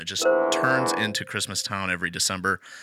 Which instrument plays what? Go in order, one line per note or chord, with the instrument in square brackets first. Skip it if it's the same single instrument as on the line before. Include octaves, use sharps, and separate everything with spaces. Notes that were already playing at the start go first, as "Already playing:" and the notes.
[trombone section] A#1 E2 E3 [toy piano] A#4 C5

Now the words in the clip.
It just turns into Christmas town every December,